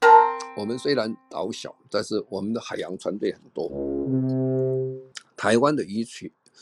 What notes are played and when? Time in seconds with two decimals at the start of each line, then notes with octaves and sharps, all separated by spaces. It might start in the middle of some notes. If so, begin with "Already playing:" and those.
0.02 C4 A#4 A5 A#5
3.70 C#2
4.07 C3